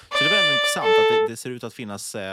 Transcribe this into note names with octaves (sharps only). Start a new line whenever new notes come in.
D5
A4